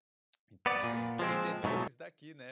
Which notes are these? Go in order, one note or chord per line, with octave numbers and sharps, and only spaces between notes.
B3 D5
A#2
F3 G#3 C4
G#2 B2 F#3 A3